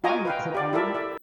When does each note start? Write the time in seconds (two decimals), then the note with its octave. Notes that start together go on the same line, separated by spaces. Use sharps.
0.04 F4 F#4 D#5 G#5 A#5 D6
0.25 B4 F5 G5
0.55 G4 D5
0.73 E4 F4 A4 A#4 D5 E5
0.95 D5 E5